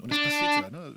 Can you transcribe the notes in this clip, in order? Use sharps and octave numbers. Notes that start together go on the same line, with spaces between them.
D4